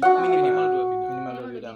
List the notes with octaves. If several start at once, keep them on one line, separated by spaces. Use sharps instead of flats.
F#4 F#5